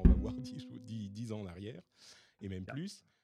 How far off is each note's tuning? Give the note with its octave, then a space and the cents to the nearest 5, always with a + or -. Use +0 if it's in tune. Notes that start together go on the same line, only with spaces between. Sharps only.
B3 +40